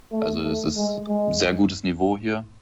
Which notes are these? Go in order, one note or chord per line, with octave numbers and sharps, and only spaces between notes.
A3
A3
G#3
G#3